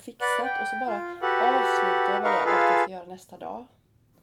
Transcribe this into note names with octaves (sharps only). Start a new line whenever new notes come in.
B4 D5 F#5
G5
F4
F#4 G4 A4 B4 F#5
D#4 A#4 B4 F5 C#6
F4 G#4 A4 B4 F5